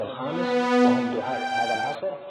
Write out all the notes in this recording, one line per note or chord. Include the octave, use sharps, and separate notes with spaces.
B3
G5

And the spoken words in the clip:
الخامس وهم دعاة هذا العصر